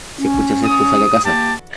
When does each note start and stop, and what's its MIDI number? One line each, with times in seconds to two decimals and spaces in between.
0.18 0.99 61
0.65 1.20 87
1.24 1.51 58
1.24 1.54 67
1.24 1.54 81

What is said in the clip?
Si escuchas esto, saca casa.